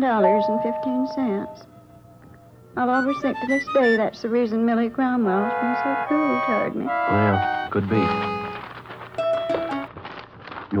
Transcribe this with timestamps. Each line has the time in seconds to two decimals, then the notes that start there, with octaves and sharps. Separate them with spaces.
0.20 D#5 A5
2.93 F#6
3.07 D6
3.22 D5
3.34 A5
3.49 B6
3.67 D#6
3.82 A6
5.24 A3 B3 B4 F5 G#5
6.06 C#5 D#5 G5 B5 C#6
6.85 E4 D5 E5 F5 B5
7.31 D#4 F#4 F#5 G5
7.91 F#1 G#2 G#4 B4
9.18 E5
9.33 E5
9.49 E4
9.71 C#4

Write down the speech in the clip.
dollars and fifteen cents. I'll always think to this day that's the reason Millie Cromwell's been so cool toward me. Yeah, could be. You